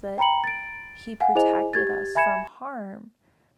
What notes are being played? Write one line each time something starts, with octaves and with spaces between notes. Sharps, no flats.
G5 A#5 B5 C#7 F#7
A6 D7
F5 F#5 G#5
E4 G#4 C5 D#5 G#5 F7
G4 G#6 A6
E5 G#5 B5 G#6 C#7 E7